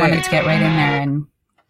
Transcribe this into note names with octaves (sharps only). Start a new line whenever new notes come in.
F#4
E3 C5
G#3
F4 G#5
A#4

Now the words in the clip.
wanted to get right in there and